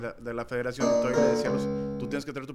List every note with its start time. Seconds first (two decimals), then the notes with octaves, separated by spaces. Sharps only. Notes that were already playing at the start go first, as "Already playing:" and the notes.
0.81 A#2 D4 D#4
1.14 A#2 D3 A#4
1.45 C#2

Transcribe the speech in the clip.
la, de la federación y todavía le decía a los, tú tienes que tener tu